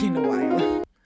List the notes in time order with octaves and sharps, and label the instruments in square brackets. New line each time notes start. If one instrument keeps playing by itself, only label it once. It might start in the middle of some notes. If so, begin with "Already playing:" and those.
Already playing: [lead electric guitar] C4
[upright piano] A#4
G#4
F#4
D#4
F4
[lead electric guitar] D#4 [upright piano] G#4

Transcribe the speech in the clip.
in a while.